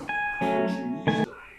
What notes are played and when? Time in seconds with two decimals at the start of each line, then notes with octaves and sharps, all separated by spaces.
0.09 G#5
0.41 F#3 A3 C#4
1.07 D#3 A3 G#5